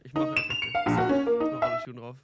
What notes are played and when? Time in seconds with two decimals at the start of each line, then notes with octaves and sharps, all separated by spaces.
0.16 D#4
0.37 E7
0.50 F7
0.62 C#7
0.75 F5
0.86 A#1
0.97 F#4
1.09 C#4
1.27 A#3
1.40 D#4
1.62 E5